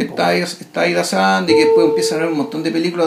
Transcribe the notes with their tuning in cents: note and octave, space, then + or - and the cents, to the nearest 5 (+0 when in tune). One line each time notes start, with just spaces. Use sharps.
A4 +40